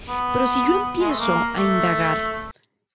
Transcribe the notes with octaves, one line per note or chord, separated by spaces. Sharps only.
B3
G#3
A3
A#3
A3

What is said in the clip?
Pero si yo empiezo a indagar